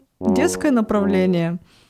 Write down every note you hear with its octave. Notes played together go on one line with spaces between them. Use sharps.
F#2
F#2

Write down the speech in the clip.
детское направление.